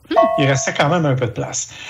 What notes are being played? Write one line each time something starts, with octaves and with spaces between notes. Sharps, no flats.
E5 F5 A#5 C#6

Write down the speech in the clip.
Hmm. Il restait quand même un peu de place.